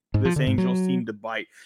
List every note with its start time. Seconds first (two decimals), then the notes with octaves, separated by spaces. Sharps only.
0.14 G#2
0.25 F3
0.36 D3
0.47 G#2
0.58 F#3